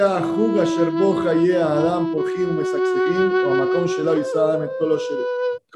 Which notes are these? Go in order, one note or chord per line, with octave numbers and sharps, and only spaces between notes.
E4
E4
E4
E4
F#4
C5
A4
B4
C5
B4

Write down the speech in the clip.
bo chaye adam umesaksehim o isa adam.